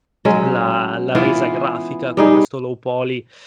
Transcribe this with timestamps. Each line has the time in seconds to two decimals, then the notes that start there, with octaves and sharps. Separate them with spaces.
0.25 F#3 G#3 C#4
1.15 E3 B3 E4 F4
2.17 G3 D#4 G#4